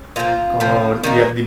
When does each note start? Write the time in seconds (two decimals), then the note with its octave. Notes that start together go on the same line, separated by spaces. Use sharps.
0.16 A#2 F3 A#3 F4
0.60 C3 F3 A#3
1.04 D#3 G3 A#3 D#4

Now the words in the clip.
kalau lihat di